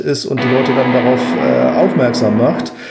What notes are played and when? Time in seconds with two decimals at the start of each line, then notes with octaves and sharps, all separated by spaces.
0.38 D#2 B3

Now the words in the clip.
ist und die Leute dann darauf äh, aufmerksam macht,